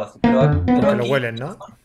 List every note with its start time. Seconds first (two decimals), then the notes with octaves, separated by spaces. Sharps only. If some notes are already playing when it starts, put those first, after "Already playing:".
0.24 A#3
0.41 D3
0.52 F2
0.68 B3
0.82 G#3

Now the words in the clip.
o- Pero, pero Porque lo huelen, ¿no?